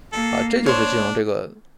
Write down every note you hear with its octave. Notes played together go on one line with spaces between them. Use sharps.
A#3 A4
D4 C5 C#5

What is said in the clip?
啊，这就是金融这个